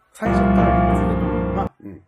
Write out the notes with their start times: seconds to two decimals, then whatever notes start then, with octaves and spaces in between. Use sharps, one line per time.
0.25 C2 A#2 F3 A#3 F4
0.56 C2 A#2 F3 A#3 F4
0.88 G2 F3 A#3
1.20 G2 F3 A#3